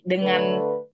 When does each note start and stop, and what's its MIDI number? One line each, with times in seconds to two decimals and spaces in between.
0.21 0.77 50
0.21 0.77 57
0.21 0.77 71